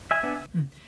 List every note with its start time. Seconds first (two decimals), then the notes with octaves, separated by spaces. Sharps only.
0.11 E5 G#5
0.23 B3 D4